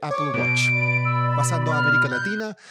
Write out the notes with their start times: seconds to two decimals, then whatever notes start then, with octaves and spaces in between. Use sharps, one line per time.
0.11 C#5 D6
0.34 B2 D7
0.71 D5 B5
1.05 E6
1.71 F6
2.11 F#6 G6